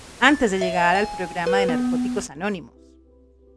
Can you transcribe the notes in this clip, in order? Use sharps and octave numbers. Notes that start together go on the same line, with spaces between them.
A6
E5
G#5
B4
B3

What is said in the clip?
antes de llegar al programa de Narcóticos Anónimos